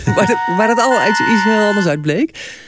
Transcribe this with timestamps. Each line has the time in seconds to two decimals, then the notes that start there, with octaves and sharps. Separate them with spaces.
0.07 F#5 A#5
0.91 A5 C6 F#6